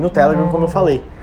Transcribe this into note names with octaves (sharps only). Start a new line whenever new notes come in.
G3
F3
F3
D3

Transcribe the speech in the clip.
no Telegram, como eu falei.